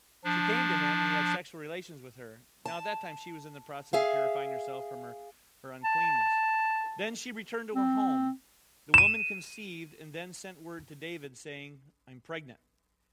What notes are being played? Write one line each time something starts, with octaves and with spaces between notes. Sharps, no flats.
F3 D4
A5
G#4 E5 F5
A5
C4
D#7 E7